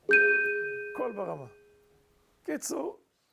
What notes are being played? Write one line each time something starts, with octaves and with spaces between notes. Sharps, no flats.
G#4 G6 D#7